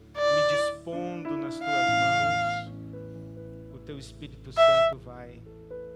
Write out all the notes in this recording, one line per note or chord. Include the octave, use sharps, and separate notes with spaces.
D5
F5
E5